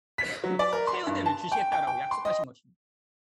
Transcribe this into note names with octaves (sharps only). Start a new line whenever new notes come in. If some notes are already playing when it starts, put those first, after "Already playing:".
B6
F#3
D5
A#4
C6
G2
A5
G5
G5
G5
C6
D#5